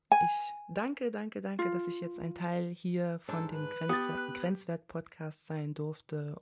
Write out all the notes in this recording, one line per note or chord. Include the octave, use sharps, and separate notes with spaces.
G#5
F4
G#2 D4 A4
B4
B3 G4 D#6 A6
F#6